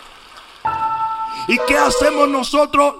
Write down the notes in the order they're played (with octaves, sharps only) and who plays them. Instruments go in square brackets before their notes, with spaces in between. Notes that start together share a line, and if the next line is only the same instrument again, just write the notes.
[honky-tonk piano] A5 E6
[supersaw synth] B4 C5 D#5